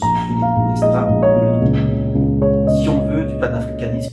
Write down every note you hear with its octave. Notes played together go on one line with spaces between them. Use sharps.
A#1 A#5
A#2
F5
A#1
G#3 D#5
A#1
C#5
A#2
C#2
C#3
C#2
G#3 C#5
C#2 D#5